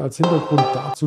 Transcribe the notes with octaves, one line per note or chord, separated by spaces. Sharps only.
C5
G4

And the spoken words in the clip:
als Hintergrund dazu